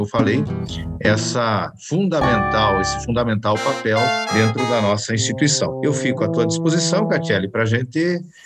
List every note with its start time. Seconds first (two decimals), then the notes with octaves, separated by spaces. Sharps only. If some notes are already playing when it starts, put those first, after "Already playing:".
0.19 B2 A#3 C4 C#4
0.32 A2 G#3 A3
0.45 F#2 B2 E3 G3
0.66 G#1 E2
1.05 A#2 E3
2.21 C#2 G#2 D4 F#4 D5 G5 G#5
3.55 A#2 C4
3.96 A3 F5
4.27 A#3 C4 G#4 E5 G#5
4.57 D#4 G#4
5.14 C3 C4
6.16 E3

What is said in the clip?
eu falei, essa fundamental, esse fundamental papel dentro da nossa instituição. Eu fico à tua disposição, Catiele, para a gente